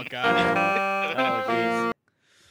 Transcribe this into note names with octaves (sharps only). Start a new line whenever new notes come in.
G2 F3 A#3
G3
C4
A#2 F3 A#3